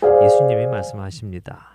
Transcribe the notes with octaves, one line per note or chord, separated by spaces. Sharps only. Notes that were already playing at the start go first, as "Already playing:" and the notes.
G#4 C5 D5 F5